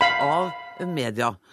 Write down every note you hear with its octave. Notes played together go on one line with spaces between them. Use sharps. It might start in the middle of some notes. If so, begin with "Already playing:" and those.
F5 B5